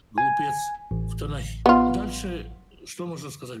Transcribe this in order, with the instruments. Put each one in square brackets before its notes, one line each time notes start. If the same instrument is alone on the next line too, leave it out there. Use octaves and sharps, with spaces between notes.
[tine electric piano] G#5
A1
[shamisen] B3 F4